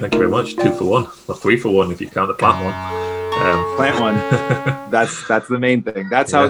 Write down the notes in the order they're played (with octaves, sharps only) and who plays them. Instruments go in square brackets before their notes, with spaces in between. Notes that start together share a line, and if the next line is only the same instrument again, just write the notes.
[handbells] A3 D#4 F4 A#4
F4 D5 G5
[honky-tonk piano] F#2
[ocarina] A4
[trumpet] A#5 [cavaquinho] C#6
[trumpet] C#4